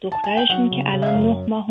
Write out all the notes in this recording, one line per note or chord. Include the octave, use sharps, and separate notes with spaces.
A5
G#5
G5
F#3 F#5
C#3
C#3
E5
F5
F#2